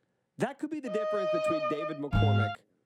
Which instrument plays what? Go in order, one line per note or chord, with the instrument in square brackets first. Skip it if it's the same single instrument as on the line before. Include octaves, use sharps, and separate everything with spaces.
[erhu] D#5
[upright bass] G#2 G#3 [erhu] F5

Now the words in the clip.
That could be the difference between David McCormack